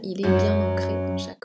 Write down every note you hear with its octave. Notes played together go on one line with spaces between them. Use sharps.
F#2 F#3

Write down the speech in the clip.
il est bien ancré dans chaque